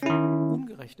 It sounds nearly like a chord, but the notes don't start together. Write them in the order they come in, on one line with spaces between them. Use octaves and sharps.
C#4 E4 D#3